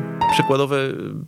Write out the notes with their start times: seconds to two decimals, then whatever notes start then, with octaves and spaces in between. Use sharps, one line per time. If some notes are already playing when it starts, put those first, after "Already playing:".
Already playing: C3 E3 G#3
0.21 A#5
0.29 A5